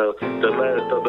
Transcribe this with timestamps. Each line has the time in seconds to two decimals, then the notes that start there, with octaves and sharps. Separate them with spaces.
0.22 A#2 F3 A3 C4 G4
0.50 G#4
0.78 A4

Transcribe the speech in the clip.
tenhle,